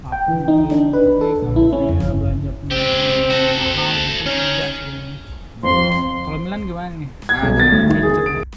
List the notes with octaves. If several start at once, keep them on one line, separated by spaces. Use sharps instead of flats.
G5
E3
D#4
D4
B4
A4
A#1
E4
C#4
F2
G1
G#3 C4 G4
F#4 A4
D#3 C#4
F2 C6
G#6
B1
A6
D2
D#3
G#4
D7